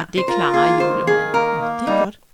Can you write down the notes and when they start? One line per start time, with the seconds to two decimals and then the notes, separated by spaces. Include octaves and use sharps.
0.18 C5
0.28 F4 A#4
0.54 A#3 G#4
0.80 D#3 C5
1.07 D#3 G#4
1.33 A#3 A#4
1.60 A#3
1.87 G3 D#4